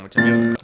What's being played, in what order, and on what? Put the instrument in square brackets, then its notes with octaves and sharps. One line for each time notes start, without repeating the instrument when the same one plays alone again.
[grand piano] A#2 A6